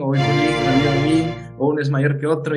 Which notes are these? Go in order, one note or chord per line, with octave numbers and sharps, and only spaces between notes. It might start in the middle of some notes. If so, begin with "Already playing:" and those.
A#1 A#2 F4 D5 F5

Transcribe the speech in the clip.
¿O voy por Lean y me olvido de BIM? ¿O uno es mayor que otro?